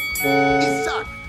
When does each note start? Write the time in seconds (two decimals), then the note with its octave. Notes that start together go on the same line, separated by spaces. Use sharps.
0.24 C#3 A4 F#5